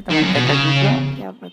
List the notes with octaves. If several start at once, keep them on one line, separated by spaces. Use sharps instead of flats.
D#3
F#2
B2
C#3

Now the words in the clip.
teman TK juga. Siapa